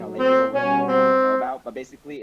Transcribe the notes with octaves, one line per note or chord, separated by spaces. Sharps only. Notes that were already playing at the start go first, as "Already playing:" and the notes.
Already playing: A2 F#3
C4
B2 G3 C#4
C4